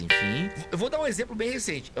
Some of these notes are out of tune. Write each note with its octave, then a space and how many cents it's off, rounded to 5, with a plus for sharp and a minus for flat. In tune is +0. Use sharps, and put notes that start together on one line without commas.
G4 +0 A#4 +30 D5 +0